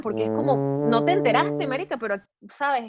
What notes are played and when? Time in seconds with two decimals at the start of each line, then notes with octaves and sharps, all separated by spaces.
0.09 A2
0.43 C#3
0.79 D3